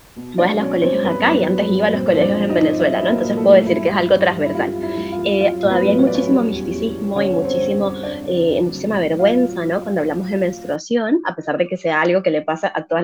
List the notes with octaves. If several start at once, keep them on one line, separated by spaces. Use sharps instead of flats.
B2
F#3 D4 D5
B2 C#4 C#5
B2 C4 C5
G2 B3 B4
F#3
F#3
G2
A#2 C4 C5
F3
D4 D5
F3
D#4 D#5
F3
F#3 E5
D#5
E4 E5
F#3
A#3 A#4
A#2
A3 A4
F#3
G2 E4
G2
G2
G3
E4
G3 F4
F2
E4
G3
F4
G3
F#3 F4
A2
B3 B4
F#3
C#5
F#3 D5
C#4 C#5
G3
E2
E2
B2
D3 C#4 C#5
G2
C4 C5
G2
D3
F2 D4 D5
C#3
F2
F#3
A2
F#3
F4 F5